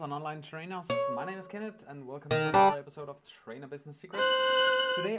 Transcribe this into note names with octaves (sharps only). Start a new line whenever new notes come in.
C#5
D#3
G3 D4
C5 F#6